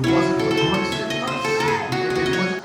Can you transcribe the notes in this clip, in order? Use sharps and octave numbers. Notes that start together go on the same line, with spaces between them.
F#3 C#4 E4 C#5
A4
A4
C5
C#5
E5
D#5
C5
A4
A4
G#4
F#4
G#4
F#4
D#5
C#5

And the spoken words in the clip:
wasn't for grace and mercy, if it wasn't